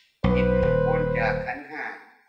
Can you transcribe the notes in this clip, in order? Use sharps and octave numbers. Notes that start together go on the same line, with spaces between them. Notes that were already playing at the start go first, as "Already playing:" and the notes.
B1 B4 C5
D#1